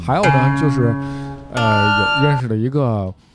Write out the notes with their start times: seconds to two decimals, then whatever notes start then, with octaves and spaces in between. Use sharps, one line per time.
0.23 C#3
1.57 D4 F6